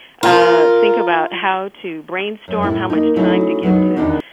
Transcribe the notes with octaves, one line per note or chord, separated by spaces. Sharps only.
F4 A#4
F#2 G#3
A2 E4
A#3 D#4
C#3 F#3 A3 D#4 E4
F#3 G#3 B3 D#4
E2 D#3 G#3 D4 D#4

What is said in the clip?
uh, think about how to brainstorm, how much time to give to